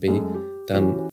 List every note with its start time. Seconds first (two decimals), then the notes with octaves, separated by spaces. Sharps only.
0.08 F#2 G#3 A3
0.34 G4
0.73 E3 C#4 F#4 G4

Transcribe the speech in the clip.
B, dann